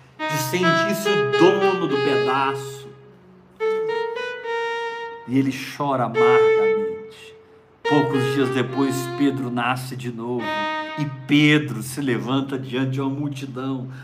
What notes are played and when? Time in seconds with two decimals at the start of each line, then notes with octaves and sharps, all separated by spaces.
0.20 D#4
0.63 E4
1.06 G#4
1.33 G#4
1.61 G4
1.91 G#4
3.60 A4
3.89 A#4
4.16 B4
4.46 A#4
6.14 A4
7.85 A#4
8.14 G#4
8.41 G4
8.70 F4
10.41 D#4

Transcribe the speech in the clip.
de sentir-se o dono do pedaço. E ele chora amargamente. Poucos dias depois, Pedro nasce de novo. E Pedro se levanta diante de uma multidão.